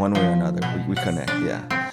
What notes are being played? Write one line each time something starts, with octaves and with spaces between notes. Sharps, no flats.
F3
B2
F#5
D4
C4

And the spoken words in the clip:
one way or another. We, we connect, yeah.